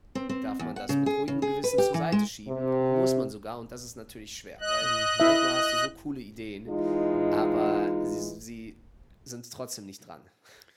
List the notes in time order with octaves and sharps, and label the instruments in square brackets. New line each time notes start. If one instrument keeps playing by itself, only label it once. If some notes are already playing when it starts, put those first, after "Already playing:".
[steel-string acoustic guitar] C4
C4
E2
F#5
C#3
G#4
C#3
G#4
B4
G4
E3
G#3
[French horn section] C3
[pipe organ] D#5 F#6
[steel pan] E4 E5
[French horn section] E3 G#3 D#4 F4